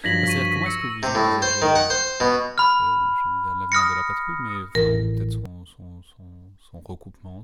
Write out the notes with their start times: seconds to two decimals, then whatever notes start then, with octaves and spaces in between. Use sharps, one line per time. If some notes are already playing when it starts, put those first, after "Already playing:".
0.04 G2 F3 F#3 G#6 A#6 B6 F#7
0.28 C#6 D#7
0.66 E6 C#7
1.03 C3
1.15 A2
1.42 C5
1.62 D#3
1.75 F#5
1.90 C5
2.20 B2
2.58 B5 F6
3.72 D#6 F6 A#6 C#7
4.75 A1 A2 A#4